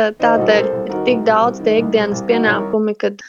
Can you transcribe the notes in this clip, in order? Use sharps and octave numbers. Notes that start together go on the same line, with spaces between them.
D#3 C5 D#5
F#4
C2 A4
A#4
C3 A4 C5
C2
D#3 F#4 A#4
C2
C3
C2
D#3
C2
C3
C2
D#3 F#4 A#4
C2 A#4 C#5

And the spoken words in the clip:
tādēļ ir tik daudz tie ikdienas pienākumi, ka